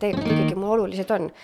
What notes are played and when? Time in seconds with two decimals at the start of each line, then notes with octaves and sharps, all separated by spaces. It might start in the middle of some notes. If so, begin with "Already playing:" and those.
0.13 C4
0.17 C#4
0.21 D#4
0.25 A#3
0.29 D#3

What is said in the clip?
tegelikult ikkagi mulle olulised on.